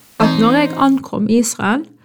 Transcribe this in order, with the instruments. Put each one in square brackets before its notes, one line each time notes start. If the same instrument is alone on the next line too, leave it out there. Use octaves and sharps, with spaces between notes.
[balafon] E3 C4 [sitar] D#4 C5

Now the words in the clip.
at når jeg ankom Israel,